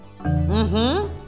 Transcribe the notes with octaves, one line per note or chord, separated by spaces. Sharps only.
E2 C#3 E3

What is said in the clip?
Uhum,